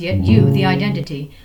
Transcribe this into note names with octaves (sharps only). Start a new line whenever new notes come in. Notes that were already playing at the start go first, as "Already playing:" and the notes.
G2
F#2
A2
C#3